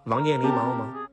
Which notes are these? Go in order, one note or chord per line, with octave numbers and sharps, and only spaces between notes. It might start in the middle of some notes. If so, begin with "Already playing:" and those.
A#4
C3 G4 A5
G#4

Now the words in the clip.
王健林忙不忙？